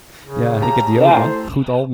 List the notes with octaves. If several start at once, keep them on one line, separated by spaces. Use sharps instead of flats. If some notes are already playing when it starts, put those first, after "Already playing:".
C#3
G4 A5 A#5
A3 E4 A4 C5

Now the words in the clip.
Ja, ik heb die ja. ook, man. Goed album.